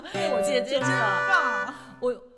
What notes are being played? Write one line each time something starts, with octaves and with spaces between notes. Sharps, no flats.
G3 D5 F#5
C3 B4 D5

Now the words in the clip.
对我姐姐真棒，我。